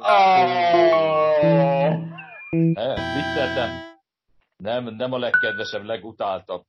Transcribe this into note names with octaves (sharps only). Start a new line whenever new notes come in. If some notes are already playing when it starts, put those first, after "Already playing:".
F5
F4
C#6
E3
E3
F2 B2 E4 G5 G6
F#6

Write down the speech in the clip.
Oh. Eh, vicceltem. Nem, nem a legkedvesebb, legutáltabb,